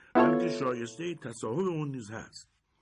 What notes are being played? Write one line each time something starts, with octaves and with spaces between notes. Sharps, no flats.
B3 E4 F4 A4 C#5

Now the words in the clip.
بلکه شایسته تصاحب اون نیز هست.